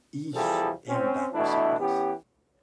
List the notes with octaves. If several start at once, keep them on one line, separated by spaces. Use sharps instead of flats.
E2 E3 F3 G3 G#4 A4
C4 C#4
B2 E3 A3 D4 E4
E3 B3 C#4 G4